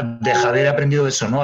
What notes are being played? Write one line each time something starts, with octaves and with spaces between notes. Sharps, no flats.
G#5
F#4
D5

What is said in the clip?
de he aprendido eso, ¿no?